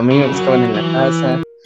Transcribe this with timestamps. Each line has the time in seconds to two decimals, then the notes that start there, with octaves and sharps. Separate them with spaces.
0.12 C#3
0.22 C#3
0.33 F#3
0.75 E3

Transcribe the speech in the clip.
mí, me buscaban en la casa,